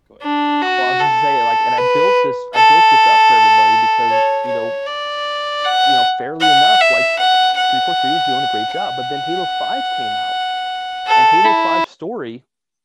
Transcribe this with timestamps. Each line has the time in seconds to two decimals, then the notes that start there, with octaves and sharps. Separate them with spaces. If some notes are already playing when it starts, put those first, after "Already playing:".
0.22 D4
0.61 F#4
0.99 A4
1.77 B4
2.54 A4
4.10 C#5
4.47 C#5
4.86 D5
5.64 F#5
6.41 F#5
6.80 E5
7.19 F#5
7.57 F#5
8.74 F#5
11.06 A4
11.44 E4